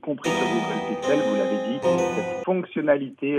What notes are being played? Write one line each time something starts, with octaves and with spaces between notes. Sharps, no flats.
E3 G3 A#3 B3 E4 D#5
G#3 C4
G#2 C3 F3
B4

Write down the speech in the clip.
compris sur Google Pixel, vous l'avez dit, cette fonctionnalité